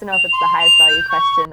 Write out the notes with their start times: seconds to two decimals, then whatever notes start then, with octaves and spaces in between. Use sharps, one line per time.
0.12 F7
0.33 C6
0.60 F7
0.88 G6
1.10 C#6